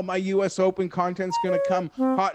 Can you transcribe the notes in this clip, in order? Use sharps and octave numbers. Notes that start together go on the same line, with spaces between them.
A#5
C#5
C4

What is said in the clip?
my US Open content's going to come hot